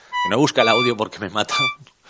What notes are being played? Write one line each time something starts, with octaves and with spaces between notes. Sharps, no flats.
B5
D6
D6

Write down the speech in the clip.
Que no busca el audio porque me mata.